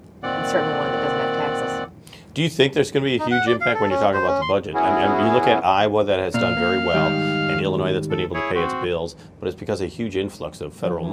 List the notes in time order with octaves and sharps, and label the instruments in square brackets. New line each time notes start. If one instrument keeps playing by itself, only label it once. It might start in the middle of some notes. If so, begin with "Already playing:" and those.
[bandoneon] A#2 D#3 C4 D5 F#5
[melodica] D#4
F#5
D5
F5
A4
C#4
C5
C#4
C6
[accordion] B3 C#4 E4 F#4 G#4
[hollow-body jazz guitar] A#2 [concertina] F5 F6
[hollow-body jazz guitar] A#3
G#2 D#3 G3
[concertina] A4
E4 G#4 C#5
C4 F#4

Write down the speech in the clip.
and certainly one that doesn't have taxes. Do you think there's going to be a huge impact when you're talking about the budget? I mean, you look at Iowa that has done very well, and Illinois that's been able to pay its bills, but it's because of a huge influx of federal mm-hmm.